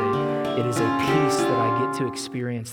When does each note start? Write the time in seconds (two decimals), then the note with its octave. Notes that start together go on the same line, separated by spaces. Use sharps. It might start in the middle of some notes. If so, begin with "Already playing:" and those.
Already playing: A#3 F4 G4
0.13 D3
0.45 A3
0.76 C#4 F4
1.03 D3 G4 A4
1.38 C#4 F4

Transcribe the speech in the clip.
a, it is a peace that I get to experience